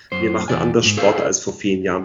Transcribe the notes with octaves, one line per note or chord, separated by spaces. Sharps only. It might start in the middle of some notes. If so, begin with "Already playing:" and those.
F#2 C5
E2 D5 G#5
F2 G#2
G#4 A4 C5 F5